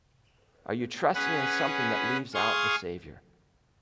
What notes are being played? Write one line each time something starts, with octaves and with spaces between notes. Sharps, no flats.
C#4 G#4 B4 F#5
G#4 F5 C6 C#6 D#6